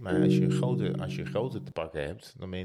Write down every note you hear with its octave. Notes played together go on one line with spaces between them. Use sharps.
C#3 F#3 D4 D#4 F#4 A#4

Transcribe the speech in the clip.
Maar als je een grote, als je een grote te pakken hebt, dan ben je